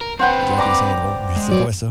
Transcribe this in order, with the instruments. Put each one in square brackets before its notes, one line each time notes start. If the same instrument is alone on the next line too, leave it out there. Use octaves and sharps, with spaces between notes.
[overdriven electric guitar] A#4
[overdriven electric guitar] C4 B4 [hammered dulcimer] C5 F#5 G5
[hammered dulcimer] D5 A#5 D6
[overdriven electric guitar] G#3
[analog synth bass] F#3 [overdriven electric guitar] B4 D5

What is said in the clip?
J'ai dit, OK, syndrome. J'ai dit, c'est quoi ça?